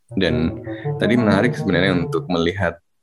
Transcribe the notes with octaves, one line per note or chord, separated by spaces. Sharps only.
A#2
B2
A2
A2
D3
G#3
A3
D#3
D3
D#3
D3
C#3
D3